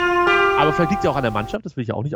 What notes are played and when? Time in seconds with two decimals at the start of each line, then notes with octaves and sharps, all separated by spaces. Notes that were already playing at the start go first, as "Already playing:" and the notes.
Already playing: F4
0.27 G4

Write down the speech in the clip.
Aber vielleicht liegt es ja auch an der Mannschaft, das will ich ja auch nicht